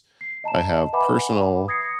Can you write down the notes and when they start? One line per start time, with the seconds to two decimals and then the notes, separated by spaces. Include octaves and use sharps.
0.21 C7
0.44 D#5 A5 A#5 E7
0.93 B4 E5 F#5 G#5 B5 D6
1.68 D#6 G#6 A#6 C7 C#7